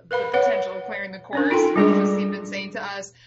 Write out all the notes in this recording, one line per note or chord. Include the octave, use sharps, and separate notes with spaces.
A#4 B4 F5 B5
B4 C#5 F#5
C#4 D4 A#4
D#4 F4 A4 G5 C6
G3 G#3 D4 G#4 D5 D6